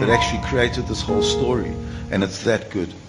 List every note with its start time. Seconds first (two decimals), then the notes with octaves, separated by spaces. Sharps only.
0.10 D#1 C2 F#2 F5 A#5 B5
1.08 A#3 G#4 A#4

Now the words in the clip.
that actually created this whole story. And it's that good.